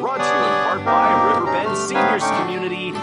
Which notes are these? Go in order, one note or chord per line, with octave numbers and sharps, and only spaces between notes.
B3 C#5 D5 G#5 D#6 F#6
A#3 C4 D#4 G4 A#4
C#4 D#4 A#5
A3 F6
B3 C4 D#4 B4 C#5 F5
A3 C#4 D#4 G5 C#6 D6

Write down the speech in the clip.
Brought to you in part by Riverbend Seniors Community.